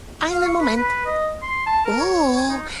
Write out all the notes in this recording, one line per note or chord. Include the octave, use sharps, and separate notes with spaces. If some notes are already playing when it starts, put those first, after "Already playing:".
F5
C#6
B4
B4
D#5
C6
A5
A#4
C#5
G#5
D#4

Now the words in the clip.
Einen Moment. Oh,